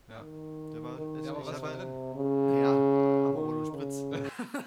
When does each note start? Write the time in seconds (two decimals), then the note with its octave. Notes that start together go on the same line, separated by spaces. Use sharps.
0.19 D#3
0.98 D#3
1.37 C3
2.16 C#3
3.34 D#3
3.72 C#3